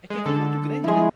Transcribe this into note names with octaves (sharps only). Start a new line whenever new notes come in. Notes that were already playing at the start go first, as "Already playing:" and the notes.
G#3
D3 A4
F3 G#3 E4 G#4